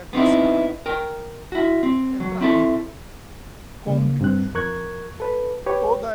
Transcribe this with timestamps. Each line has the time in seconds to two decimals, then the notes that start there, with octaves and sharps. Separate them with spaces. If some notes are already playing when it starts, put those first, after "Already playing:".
0.13 B3 C4 D#4 E4
0.86 A#4 G5
1.52 E4 F#4
1.83 C4
2.20 F#3
2.41 C4 E4 A4
3.87 C#3 A#3
4.21 G2 C4 F#6
4.54 F2 A#4 C#6 F#6 G#6
5.20 A4 B4
5.66 G4 B4 C#5